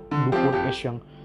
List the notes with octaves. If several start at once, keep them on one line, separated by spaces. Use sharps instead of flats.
D3
F3 C4 G4
F2 G4